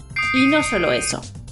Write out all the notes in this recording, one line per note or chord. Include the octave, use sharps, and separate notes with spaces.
D#6 G6 C7 D7
C#7 D#7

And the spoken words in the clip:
Y no solo eso,